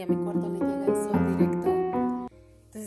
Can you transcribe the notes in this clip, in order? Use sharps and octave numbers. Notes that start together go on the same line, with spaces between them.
F3
F3
C#4
G#3
F2
F3
F#4
B3